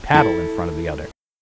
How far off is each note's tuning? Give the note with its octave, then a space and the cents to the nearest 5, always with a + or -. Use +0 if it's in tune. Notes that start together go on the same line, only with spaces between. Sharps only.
E4 -15 A4 +0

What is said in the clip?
paddle in front of the other.